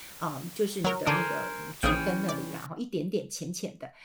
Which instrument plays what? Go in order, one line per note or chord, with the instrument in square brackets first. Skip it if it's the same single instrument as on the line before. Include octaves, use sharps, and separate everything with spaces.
[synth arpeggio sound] F#3 A#4
[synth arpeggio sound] D3 D4 D#6 [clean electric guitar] A#4 C5 G#5
[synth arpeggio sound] A#1 C#3 G#4 [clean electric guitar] E3 C#4 G5
[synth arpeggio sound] D5